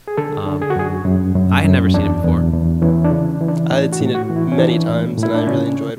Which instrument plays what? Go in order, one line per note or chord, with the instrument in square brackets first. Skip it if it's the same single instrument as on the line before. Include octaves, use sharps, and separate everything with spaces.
[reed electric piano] G#4
D3 A4
D3
G#4
F#4
F#2 G#4
F#2
F#2
F#2
E2 D4
E2
E2
E3 C#4
D4
C#3
E3
D4
A2 D4
F#4
A2
F#4
E3
E4
C#4
E3 D4
A2
A2
E4
D4
C#3 C#4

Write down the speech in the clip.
Um I had never seen it before, I had seen it many times and I really enjoyed